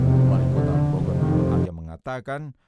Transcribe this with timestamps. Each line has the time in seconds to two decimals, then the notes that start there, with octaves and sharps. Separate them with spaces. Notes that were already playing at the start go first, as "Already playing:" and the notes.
Already playing: F1 E2 C3
0.55 D3
0.86 F1 F2 C3
1.20 D#3